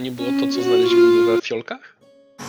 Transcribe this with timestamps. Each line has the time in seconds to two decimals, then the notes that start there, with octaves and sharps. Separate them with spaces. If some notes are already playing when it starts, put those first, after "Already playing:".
0.18 C#4
0.54 F#4
0.87 F4